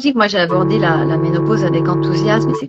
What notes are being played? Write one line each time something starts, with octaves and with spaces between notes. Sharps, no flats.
D3 E4 F#4